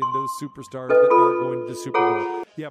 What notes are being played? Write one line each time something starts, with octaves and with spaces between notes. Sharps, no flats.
C6
D4 A4 B4 D#5
F4 A4 B5
F4 G#4 A4 C#5 F#5 A#5